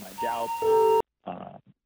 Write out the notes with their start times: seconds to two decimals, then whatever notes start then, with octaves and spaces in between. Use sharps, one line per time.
0.18 A#5
0.43 A#5
0.62 A4
0.67 G4